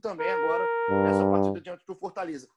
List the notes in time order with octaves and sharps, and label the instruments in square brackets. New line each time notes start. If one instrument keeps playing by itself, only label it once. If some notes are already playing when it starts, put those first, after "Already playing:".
[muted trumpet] A#4
[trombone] G2